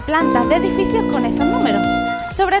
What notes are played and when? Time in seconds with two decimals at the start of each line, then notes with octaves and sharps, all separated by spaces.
0.20 C2 C5
0.54 A#1 B4
1.41 F5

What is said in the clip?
plantas de edificios con esos números, sobre